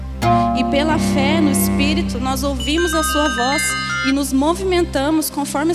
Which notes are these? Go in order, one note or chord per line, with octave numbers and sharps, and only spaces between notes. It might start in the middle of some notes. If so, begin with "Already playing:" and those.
A#2 F4
G2
F#7
G6
D#6
F7
G6
A6
C7
D#6
F6